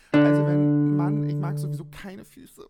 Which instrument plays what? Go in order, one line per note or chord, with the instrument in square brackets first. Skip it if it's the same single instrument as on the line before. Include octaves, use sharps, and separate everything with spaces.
[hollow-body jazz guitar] D3 D4